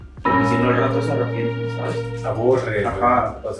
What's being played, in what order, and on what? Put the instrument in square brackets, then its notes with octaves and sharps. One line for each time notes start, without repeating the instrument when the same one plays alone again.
[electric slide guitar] A#2 G3 [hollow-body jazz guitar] C#4 [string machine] A#4 [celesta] B5 E6 A#6